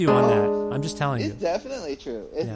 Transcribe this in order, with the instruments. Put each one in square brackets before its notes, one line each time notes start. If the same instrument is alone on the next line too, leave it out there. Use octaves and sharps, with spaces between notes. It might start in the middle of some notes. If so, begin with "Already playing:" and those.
[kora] G#3 D4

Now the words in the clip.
you on Oh, that. I'm just telling you. It's definitely true. It's Yeah.